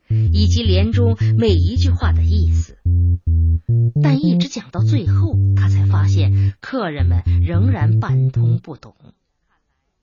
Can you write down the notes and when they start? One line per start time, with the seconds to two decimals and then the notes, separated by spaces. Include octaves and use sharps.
0.10 A2
0.27 E2
0.38 F2
0.65 F2
0.93 G2
1.21 A2
1.48 F2
1.76 F2
2.03 E2
2.85 F2
3.27 E2
3.69 A#2
3.96 D3
4.23 F3
4.78 A2
5.06 G2
5.33 G2
6.99 F2
7.26 F2
7.54 G2
7.81 A2
8.09 C3
8.36 A#2